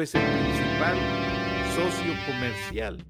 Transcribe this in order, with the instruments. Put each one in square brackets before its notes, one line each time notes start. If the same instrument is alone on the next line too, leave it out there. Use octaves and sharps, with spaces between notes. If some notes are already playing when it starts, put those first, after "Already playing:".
[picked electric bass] C#2 A2 D3 [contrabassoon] F#2 [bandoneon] E3 F4 [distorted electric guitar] G3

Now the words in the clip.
es el principal socio comercial